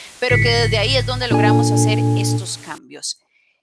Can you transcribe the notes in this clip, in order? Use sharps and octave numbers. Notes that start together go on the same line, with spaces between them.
G1 A2 B6 C#7
A#2 D4 A4 G#5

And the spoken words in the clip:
pero que desde ahí es donde logramos hacer estos cambios.